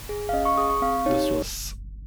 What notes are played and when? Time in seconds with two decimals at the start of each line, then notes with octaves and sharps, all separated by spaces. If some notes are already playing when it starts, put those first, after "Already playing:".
0.09 G#4
0.29 F5
0.33 C#4 D#5
0.45 C#6
0.58 G#4 D#6
0.70 C#6
0.82 C4 F5
1.06 D#4 G4 C#5